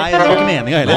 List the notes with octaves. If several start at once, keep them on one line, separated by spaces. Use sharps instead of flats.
F4
F3
D4
F#3
D4